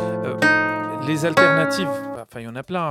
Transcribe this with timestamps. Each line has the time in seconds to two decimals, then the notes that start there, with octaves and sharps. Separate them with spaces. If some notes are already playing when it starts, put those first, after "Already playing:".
Already playing: A2 F3 A3
0.42 D#4
1.37 C#4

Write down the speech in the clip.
Euh, les alternatives, enfin il y en a plein, hein.